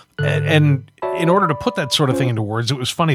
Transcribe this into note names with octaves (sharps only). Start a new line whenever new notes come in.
G#2 D3 A4 F#6
F#4 C#5 D5 E5 A5 B5
D5 B5
C#4 F4 C5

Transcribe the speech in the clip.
And in order to put that sort of thing into words, it was funny.